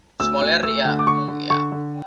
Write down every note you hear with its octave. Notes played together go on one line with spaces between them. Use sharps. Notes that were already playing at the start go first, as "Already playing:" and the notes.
D2 E6
D2
A3 E6
D3
D6
D3 C#6
D3
D3 C#6
D3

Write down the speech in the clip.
Smoller ya ya